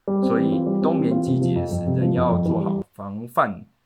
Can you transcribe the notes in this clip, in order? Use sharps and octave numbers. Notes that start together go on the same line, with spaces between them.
G3
C4
E3
F4
G3
C4
E3
F4
C3
F3
F2
F2
C3
F3
F2
F2
E3
G3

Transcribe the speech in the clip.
所以冬眠季节时，人要做好防范